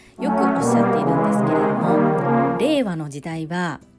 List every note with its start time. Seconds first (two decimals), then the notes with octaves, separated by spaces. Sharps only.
0.18 F#3 A3 C#4
0.56 B2 G3 A#3
0.95 C#3 E3 G#3
1.33 C3 D#3 G#3
1.72 D#3 G3 A#3
2.10 C#3 F3 A#3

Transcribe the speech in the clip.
よくおっしゃっているんですけれども令和の時代は